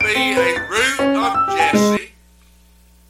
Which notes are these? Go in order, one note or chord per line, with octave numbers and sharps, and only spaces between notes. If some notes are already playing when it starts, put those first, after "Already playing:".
D7
C4
B4
A6
F7
C#4
G5
E6
G4
G#5
G#3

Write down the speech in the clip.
be a root of Jesse.